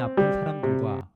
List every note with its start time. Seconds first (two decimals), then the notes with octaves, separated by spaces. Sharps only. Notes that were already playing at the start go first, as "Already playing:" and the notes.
Already playing: C4
0.17 G3
0.63 C3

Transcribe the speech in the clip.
아픈 사람들과